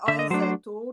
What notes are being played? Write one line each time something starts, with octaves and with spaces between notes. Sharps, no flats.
D3 E5
D#5
F#3 A3 D4 C5
C5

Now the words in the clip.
ONZ-u,